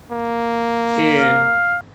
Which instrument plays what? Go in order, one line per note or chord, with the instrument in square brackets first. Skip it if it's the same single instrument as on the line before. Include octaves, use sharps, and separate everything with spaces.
[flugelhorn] A#3
[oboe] F5